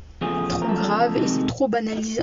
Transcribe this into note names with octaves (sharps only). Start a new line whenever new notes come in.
E2 C#3 F3 A3 G#4
A#4
A4
C3 D#3 G#3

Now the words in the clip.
trop grave et c'est trop banalisé.